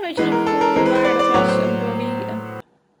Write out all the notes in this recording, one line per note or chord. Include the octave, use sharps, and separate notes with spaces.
E3 G#3 B3 B4
A#4
A4
A#4
E3 G#3 C4 A#4
B4
C5
D5
D5
A2 F#3 B3 C#5
C5